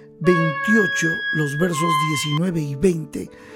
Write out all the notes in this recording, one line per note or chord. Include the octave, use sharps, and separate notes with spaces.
C#5
G#6
C6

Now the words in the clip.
28, los versos 19 y 20